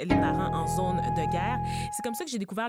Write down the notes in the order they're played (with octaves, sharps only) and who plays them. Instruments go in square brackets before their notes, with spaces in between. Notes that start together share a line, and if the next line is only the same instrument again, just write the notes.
[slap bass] E1 [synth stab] G2 C#4 D#4 [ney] G#5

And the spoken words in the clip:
les parents en zone de guerre. C'est comme ça que j'ai découvert